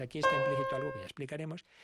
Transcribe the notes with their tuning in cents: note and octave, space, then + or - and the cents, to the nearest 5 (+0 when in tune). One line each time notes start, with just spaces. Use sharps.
C5 +30